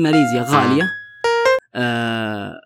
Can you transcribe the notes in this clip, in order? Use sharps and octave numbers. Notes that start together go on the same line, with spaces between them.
F5
G#2
G#6
A#4
C5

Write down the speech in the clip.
ماليزيا غالية آه